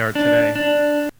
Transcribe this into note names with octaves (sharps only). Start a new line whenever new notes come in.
D4
D4